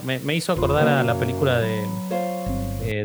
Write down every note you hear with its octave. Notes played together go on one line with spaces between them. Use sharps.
E1 F4 B4
C#3 F#3 A#3 C#4 B4
F#2
F#3 B3
F4 C5 C#5
G1 C4